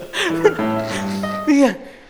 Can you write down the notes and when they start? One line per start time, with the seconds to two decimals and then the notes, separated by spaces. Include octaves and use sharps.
0.30 E3
0.45 F6
0.59 A2
0.76 E5
0.91 G2
1.23 D#5